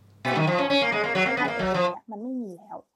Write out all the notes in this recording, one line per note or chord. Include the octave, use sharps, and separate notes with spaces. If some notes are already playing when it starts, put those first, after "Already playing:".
B2
D#3
F3
C#4
C#4
A#3
G#3
A#3
F#3
A#3
B3
G#3
A#3
F#3
F3